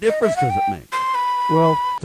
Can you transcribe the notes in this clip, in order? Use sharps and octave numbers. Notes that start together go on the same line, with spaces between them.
D#5
E5
F#5
G5
C6
B5